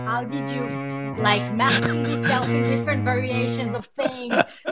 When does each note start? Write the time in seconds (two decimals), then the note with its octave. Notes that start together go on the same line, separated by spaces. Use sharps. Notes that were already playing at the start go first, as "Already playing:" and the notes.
Already playing: B2
0.31 C#3
1.16 B2
1.59 A#2
2.44 A#2
2.87 G#2
3.30 A#2